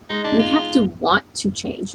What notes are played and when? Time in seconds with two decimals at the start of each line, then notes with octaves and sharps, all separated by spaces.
0.09 G#3 D#4
0.24 D4 D#4
0.39 F4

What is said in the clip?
You have to want to change.